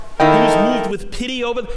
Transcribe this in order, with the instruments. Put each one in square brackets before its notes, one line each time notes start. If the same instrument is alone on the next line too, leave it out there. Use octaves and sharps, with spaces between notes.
[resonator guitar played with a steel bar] D#3 A#3 E4 [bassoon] D#4 [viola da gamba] A4 A#4 [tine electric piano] G5